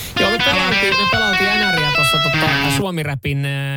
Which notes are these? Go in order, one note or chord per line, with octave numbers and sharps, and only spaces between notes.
F4
B3
F#3
G3
C5
F#5
F#4
F#5
B4
E5
D#3
C#3